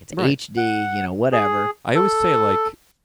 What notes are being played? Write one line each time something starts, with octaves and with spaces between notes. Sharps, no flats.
F#5
G#4
A4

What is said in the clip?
It's Right. HD. You know, whatever. I always say like,